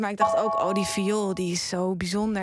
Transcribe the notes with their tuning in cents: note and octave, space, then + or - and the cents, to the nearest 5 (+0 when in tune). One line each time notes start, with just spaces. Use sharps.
E5 +0 G#5 +20 C#6 +0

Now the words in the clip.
Maar ik dacht ook, oh, die viool, die is zo bijzonder.